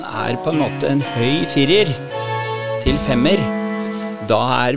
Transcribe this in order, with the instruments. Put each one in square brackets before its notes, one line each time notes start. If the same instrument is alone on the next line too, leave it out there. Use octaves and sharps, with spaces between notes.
[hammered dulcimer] D#3 F#3
[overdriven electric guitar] C#3
[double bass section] C#3 [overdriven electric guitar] B4 F5
[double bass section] A#2 [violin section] A4 C#5
[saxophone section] E3 A3 [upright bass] G#3